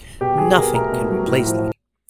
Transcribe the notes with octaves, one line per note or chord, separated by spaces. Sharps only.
B2 G4 G5
F#3 G#4 G#5
B2 A#4 A#5
A3 A#4 A#5
B2
F#3
A2
F3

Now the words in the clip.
Nothing can replace that.